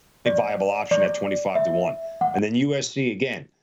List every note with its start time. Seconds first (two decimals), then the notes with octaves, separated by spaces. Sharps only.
0.26 D5
0.91 D5
1.55 E5
2.21 F#5